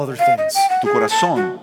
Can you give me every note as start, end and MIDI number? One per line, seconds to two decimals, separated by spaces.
0.19 0.34 77
0.38 0.49 75
0.55 0.69 79
0.70 0.82 78
0.85 1.08 68
1.10 1.27 81
1.36 1.52 66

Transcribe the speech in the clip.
other things. Tu corazón